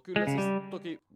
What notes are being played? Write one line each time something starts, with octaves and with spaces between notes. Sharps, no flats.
G#3
C#3
G3